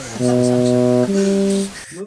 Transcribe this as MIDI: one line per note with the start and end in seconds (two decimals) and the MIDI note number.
0.20 1.04 47
1.08 1.63 55